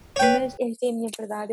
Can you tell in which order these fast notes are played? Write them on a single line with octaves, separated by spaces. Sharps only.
C#5 G5 B4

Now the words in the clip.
mas esta é a minha verdade.